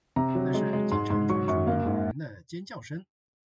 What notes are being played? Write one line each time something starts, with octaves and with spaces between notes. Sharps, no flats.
C3 A#5
F#3
G#3
G#3
G#2 C6
G#2 C6
F#3 C#6
F#2 C#6
A#3 F5
G#2